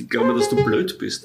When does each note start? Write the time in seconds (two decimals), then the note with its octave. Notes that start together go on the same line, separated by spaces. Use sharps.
0.18 A4
0.23 C5
0.40 G#4
0.57 G#4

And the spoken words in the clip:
Ich glaube, dass du blöd bist.